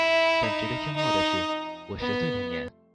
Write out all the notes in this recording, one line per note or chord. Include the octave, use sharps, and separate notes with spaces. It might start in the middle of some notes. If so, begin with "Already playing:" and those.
Already playing: E4
D#4
D#4
B3